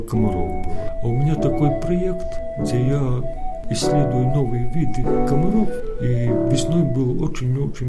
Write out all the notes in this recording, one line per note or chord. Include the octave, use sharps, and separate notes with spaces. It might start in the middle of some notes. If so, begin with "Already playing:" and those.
F#2 F#3 D4 F#5
E5
F#5
A2 A3 D4 F#4 D5 E5
F#5
E5
E5
D2 D3 A3
E5
F#5
E5
E5
D3 F#3 D4 F#4 B4 F#5
E5
F#5
E5
F#5
D3 B3 F#4 A4
B4
A4
B4
D5
A2 F#3 D4 E5